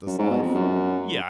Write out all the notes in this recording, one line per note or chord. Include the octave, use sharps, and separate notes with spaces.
F#2
G#2
B2
F2
F#2